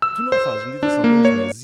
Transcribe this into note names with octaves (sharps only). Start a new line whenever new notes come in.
E6
C5
D4
A#3
C#5